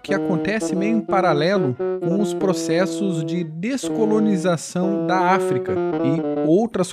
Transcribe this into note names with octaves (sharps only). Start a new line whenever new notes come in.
D3
D#3
E3
D#3
E3
F3
F#3
F#3
F3
E3
F3
D#3
E3
E3
D#3
E3
F3
F#3
F#3
F3
D#3
E3
D#3
D3
D3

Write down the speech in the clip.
que acontece meio em paralelo com os processos de descolonização da África. E outras